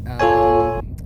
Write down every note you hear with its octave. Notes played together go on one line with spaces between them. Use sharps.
F4 A4 C#5 G#5